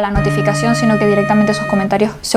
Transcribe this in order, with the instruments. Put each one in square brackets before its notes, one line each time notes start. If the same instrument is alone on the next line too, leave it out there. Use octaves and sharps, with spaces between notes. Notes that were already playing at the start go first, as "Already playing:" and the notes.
[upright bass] D3 [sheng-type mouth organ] D#5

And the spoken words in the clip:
la notificación sino que directamente esos comentarios se